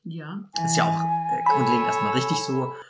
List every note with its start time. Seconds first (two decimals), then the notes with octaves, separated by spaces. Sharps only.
0.54 E3 G#5
1.46 A4 C#5 B5 E6